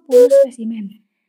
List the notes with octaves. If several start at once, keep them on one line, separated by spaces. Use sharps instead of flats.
B4
C#5